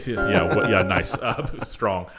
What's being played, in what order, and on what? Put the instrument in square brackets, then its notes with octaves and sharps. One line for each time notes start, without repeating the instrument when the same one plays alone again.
[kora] G3 [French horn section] C#4 [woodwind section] F4 F6